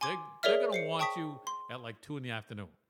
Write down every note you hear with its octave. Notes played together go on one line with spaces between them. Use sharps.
G#5 C6 D6 G#6
G#4 A#4 C#5 D5 E5 F6
C5 C7 C#7
G5 A5 C#6 D#6 B6
C6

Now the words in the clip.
They they're going to want you at like two in the afternoon.